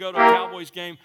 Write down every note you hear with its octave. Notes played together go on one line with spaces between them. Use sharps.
A#3 E4 G4 A#4 F5